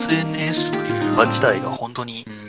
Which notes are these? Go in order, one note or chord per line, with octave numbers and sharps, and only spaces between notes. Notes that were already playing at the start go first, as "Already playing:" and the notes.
Already playing: A#3 C4 D4 A#4
G3
D#4
D#4
D#3 F4
A3 G4
A2 F4
G3 D#4
D4
A2 C4
C3
C3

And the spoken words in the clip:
SNS という場自体が本当に、う